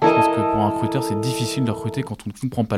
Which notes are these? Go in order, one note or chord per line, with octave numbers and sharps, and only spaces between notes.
E3 E4 A4 A#4 D#5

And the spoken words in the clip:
Je pense que pour un recruteur, c'est difficile de recruter quand on ne comprend pas